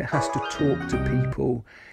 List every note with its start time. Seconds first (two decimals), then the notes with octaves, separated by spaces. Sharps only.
0.12 E4 G#4 A#4 B4 C#5 D5
0.29 G#4
0.42 D#6 F6 G6
0.59 E2 C#3 A#6
0.80 F#4 F#5
0.92 C2 G3 D#5 G5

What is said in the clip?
It has to talk to people